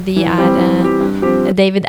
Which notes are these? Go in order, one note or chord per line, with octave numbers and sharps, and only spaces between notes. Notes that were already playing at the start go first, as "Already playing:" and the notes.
E3
G3 C4 G4
E3
G3 C4 G4
G2
F3 C4 G4